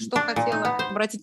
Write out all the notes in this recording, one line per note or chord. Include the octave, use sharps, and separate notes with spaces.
D4
A#2
D#4
B3
C5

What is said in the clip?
что хотела обратить